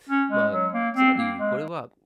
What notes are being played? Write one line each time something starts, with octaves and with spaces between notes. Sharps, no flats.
C#4
G#3
F#3
A#3
C4
A#3
G#3